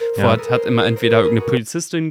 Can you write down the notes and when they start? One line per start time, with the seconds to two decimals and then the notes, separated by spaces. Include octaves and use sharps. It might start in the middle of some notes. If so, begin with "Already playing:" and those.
Already playing: A#4 C5
0.24 A4 B4
0.38 G#4 A#4
0.52 A#4 C5
0.81 A#4 C5
0.96 A#4 C5
1.10 A4 B4
1.24 G#4 A#4
1.38 F#4 G#4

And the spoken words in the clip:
Vorher hat immer entweder irgendeine Polizistin